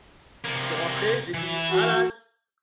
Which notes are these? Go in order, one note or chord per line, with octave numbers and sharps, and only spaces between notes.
C3 A#3
E3 E5
F#4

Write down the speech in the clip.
Je suis rentré, j'ai dit Alan,